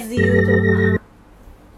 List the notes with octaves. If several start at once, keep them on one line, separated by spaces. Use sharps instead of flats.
G2 F#3 A3 G4 A4 A#6